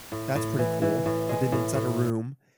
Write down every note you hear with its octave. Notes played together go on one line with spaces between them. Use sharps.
A2
A2
E3
E3
A2
G#3
A2
A2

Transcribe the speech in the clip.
that's pretty cool. I've been inside a room